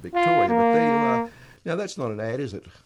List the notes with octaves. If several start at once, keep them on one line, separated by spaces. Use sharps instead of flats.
F4
A#3